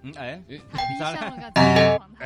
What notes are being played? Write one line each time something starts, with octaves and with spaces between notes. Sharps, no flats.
G5
F#2 C3 D#5 F#5 A#5
A4 D#5 G#5